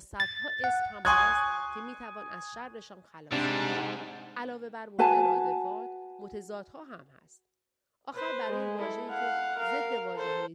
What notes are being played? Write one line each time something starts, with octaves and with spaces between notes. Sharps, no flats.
A6
F#5
G#5 C6 C#6 D#6 F#6 G#6
G#2 C3 G3 D4
F#4 B4 G#5 A5
B4 C5
G#3
E4 A4
F5 F#5
A#4 F5
A4 C5